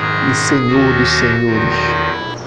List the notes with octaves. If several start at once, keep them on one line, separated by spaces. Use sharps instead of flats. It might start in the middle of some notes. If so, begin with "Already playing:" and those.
Already playing: G#2 D#3 G#4
D#2 D#3 F#4
F#4
E2 D#3
E4